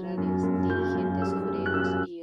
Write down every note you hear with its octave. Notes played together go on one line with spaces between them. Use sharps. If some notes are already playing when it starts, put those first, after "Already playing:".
Already playing: F#3
F#2
F#2
F#2 G6
F#2
G3 E6
F#2
F#6
F#2 E6